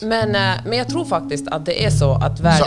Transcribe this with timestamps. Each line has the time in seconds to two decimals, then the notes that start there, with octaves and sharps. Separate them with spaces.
0.21 A#2
0.89 C#4
1.79 A1 D3
2.42 D2 E3 G3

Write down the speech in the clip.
Men, eh, men jag tror faktiskt att det är så att världen...